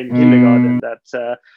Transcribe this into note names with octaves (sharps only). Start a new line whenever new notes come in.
B2